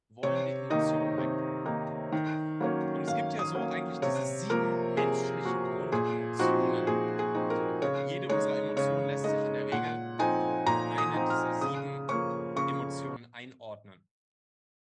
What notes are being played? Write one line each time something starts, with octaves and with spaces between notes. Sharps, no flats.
C3 C#5
D#3 A#3 D#4 D#5
C3
D#3 A#3 D#4
D#3
F#3 A#3 C#4
D#3 F5
D#6
F#3 A#3 C#4
C3 C#5
F3 A#3 A#4
C3 G#4
F3 A#3 F#4
A#2 G#4
F3 C4 D#4 F#4
A#2 G#4
G#4
F3 C4 D#4
A#4
C#3 C#5
G#3 D#4 C#5
C#3 C#5
G#3 D#4 D#5
A#2 F#5
F3 C4 D#4 G#5
A#2 A#5
D#6
F3 C4 D#4
F6
C#3 D#6
F3 A#3 C#4 C#6
C#3 C#6